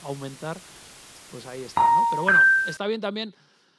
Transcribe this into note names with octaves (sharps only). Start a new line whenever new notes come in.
A#5
G6